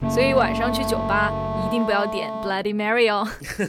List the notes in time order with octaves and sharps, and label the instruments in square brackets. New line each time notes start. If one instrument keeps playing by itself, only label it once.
[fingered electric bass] F#1 C#3 A#3 [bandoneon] A3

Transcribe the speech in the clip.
所以晚上去酒吧一定不要点 Bloody Mary 哦。